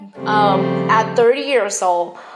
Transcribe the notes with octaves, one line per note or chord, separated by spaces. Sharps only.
C#3 F3 G3 A3 C4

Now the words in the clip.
um, at 30 years old,